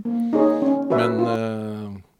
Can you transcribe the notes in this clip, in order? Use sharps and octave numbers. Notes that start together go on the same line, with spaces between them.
A#3
D#4 G#4 C#5
C#4
F#4 B4 E5
F4